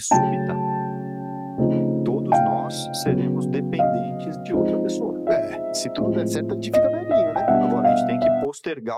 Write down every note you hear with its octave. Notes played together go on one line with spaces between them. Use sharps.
C#3 F#3 A3 C#4 G5 A5
C#3 F3 A3 C4 D#4
F5 G5
C#3 F#3 B3
D#5 F5
F3 G#3 C4 D#4
E5
A2 F3 G#3 C4
D#5
E5
G5
B2 G3 B3 D4 E5 F#5
D#5 F5
E5